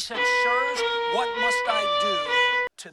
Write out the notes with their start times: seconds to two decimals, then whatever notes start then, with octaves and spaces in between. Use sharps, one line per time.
0.14 B4
0.75 A#4
1.36 B4
1.66 D5
2.27 B4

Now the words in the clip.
said, Sirs, what must I do to